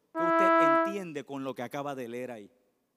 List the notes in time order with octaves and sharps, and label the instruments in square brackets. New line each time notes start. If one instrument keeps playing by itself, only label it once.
[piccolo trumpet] E4